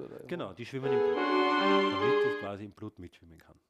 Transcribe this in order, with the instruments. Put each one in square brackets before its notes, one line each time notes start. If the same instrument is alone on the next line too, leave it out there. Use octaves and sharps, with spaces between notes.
[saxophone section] B3 A4 [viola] G#4
[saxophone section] F#3 C#4 F#4 [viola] D4 C6
[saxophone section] G3
G#4